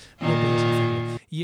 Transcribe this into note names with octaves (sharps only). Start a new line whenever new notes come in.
A#2 D#3 F4